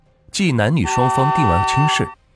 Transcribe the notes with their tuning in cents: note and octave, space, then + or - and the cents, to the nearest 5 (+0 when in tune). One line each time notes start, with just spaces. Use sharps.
G4 -45 A5 +40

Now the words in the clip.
即男女双方定完亲事，